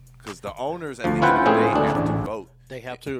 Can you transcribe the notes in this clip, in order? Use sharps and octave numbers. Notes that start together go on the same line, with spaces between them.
D2 F3
C#4 E4 F4 B4 F#5 G5
A2 C4 C#4 G#4
D2 D4
A1